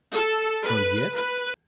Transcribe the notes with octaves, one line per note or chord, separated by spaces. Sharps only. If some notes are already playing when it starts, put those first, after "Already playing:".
A4
B4
B4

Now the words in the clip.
Und jetzt